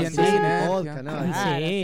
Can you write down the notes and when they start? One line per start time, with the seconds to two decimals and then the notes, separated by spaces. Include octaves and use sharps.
0.18 G#4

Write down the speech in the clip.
Sinergia. podcast, no, Claro, Sí.